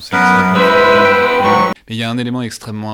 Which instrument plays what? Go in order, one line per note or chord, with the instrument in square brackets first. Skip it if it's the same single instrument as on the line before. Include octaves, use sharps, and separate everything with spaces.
[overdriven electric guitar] F#2 [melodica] B3 A#4 B4
[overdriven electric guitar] G#3 E4 [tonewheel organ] B4 [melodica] C5 E6
[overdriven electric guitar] B3 G5
[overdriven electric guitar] G#2 [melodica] F#3 C#6